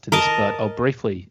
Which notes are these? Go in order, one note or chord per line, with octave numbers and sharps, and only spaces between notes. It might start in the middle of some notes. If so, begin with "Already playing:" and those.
A#4 D#5 A5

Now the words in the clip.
to this, but I'll briefly